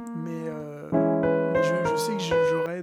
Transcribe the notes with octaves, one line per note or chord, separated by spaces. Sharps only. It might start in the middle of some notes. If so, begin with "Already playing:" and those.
Already playing: A#3
E3 G#3 C#4 E4
B4
C5
A#4
B4